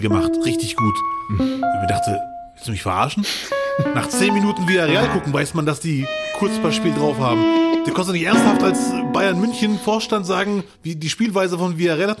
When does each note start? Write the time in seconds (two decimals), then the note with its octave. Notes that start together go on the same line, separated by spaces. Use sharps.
0.11 E4
0.78 C#6
1.40 C4
1.63 F5
3.52 C#5
3.85 D4
4.13 B3
4.29 A5
4.68 G#6
4.88 C#3
5.01 D2
6.03 D#5
6.43 A3
7.28 E4
8.33 A#3 B3 C#4 D4 F#4 C#5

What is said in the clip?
gemacht. Richtig gut. Und ich dachte, willst du mich verarschen? Nach zehn Minuten Villarreal gucken, weiß man, dass die Kurzpassspiel drauf haben. Der konnte nicht ernsthaft als Bayern München Vorstand sagen, wie die Spielweise von Villarreal hat